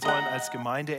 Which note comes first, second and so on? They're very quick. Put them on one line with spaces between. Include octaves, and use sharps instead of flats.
A#5 D#5 F#5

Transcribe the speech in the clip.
sollen als Gemeinde.